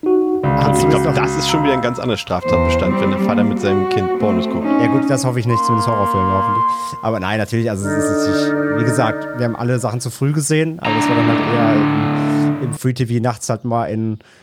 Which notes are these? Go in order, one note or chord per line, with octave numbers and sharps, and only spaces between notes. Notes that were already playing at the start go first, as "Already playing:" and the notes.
D#4 F#4
C#2 D5
F#4
A#5 E6
E2 C5
G3 C4
A#3
F#4
A3 C4
C#4 D#4
A#3 C6
D3 D#4 D5 F6
A2 D3 D4 E4 A#5